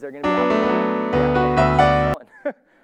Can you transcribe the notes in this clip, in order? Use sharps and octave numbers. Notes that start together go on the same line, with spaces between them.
F#3 D4
B3
A3
B3
F#3
D2 B3
F#4 B4
D2 B4 E5
D5 F#5